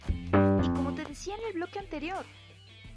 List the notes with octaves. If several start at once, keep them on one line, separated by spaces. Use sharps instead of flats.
F2
G2
F2